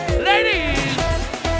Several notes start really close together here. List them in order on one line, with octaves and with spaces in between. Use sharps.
F4 C#5 B4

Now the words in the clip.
Ladies,